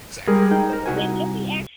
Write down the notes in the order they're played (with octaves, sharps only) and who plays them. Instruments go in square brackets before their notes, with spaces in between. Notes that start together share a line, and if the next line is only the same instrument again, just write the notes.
[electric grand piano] G3 G#4 A#4 [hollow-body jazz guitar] G#3
[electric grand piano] D#4 [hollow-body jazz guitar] G5
[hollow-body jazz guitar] A#4 C5
C2 F#4 G#5